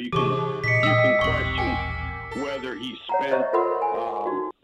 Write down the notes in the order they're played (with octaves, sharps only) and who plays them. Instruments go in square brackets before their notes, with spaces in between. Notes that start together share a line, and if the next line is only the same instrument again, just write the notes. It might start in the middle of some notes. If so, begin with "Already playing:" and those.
[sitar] G#2 [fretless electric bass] C3 E3 [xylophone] G4 G#4 C#6 [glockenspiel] D6
[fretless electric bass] A#2 [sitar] D#4 [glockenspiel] B6 C#7
[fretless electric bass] A#2 G#3 [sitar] D#5 [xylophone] G5 D#6 [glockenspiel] E6
[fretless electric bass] D#1 A1 C4 [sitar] C3 [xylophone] C#6 F#7
[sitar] A#3 [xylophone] G5 G#5
[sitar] A4
[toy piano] C#5 F#5 A#5
C5 C#5 D#5 E5 C#6
F4 A4 A#4 F#5 B5 C6
G#5
D#4 F#4